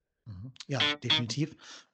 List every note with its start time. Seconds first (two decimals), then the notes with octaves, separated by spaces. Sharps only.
0.81 D3
1.11 D#3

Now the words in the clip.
Mhm. Ja, definitiv.